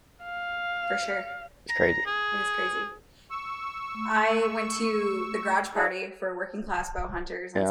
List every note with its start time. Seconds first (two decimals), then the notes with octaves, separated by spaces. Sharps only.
0.25 F5
1.69 A#5
2.06 G#4
3.30 C#6 E6
3.95 A3
5.75 E4 G#4 A4 D5 F5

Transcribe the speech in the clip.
for sure. It's crazy. It is crazy. I went to the garage party for working class bow hunters on Yeah.